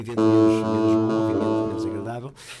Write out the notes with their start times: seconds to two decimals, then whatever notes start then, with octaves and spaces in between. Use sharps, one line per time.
0.17 A2
0.63 A2
1.09 A2
1.33 G2
1.40 A2